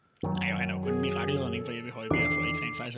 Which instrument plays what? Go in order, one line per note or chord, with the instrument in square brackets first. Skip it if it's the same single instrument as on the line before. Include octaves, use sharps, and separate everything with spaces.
[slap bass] F#2 D#3 F#3
[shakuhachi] G#4
A4
[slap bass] E2 D#3 D4 [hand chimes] D6 C7